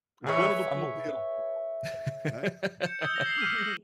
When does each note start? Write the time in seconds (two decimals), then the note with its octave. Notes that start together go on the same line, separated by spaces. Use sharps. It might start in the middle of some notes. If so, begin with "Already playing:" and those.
0.27 G#4 B4 C#5 E5
2.86 G6 C#7 E7
3.02 D#6 E6 G6 G#6 G7
3.14 E6 A#6 F7
3.26 C7 F#7
3.38 D6 F6 G6 B6 C#7 D#7
3.58 G#6 A#6 F#7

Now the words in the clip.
O ah, dono do puteiro. Né?